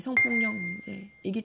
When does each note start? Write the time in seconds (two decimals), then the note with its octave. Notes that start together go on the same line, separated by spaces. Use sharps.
0.17 C7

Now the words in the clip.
성폭력 문제이기